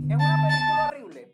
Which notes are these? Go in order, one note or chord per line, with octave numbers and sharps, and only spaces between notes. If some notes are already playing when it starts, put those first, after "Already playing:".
Already playing: D3 B3
A5
A5